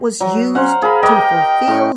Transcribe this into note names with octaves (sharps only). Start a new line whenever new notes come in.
F#3
C#4 C5 F5 F#5
G#4 A#4 F5 B5
G4 A#4 D#5 G5
A2 C#6